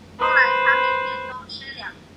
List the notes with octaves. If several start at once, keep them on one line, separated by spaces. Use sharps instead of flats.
B4 C5